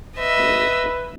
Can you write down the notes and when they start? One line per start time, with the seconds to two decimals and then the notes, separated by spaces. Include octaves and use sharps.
0.18 B4 D#5 E5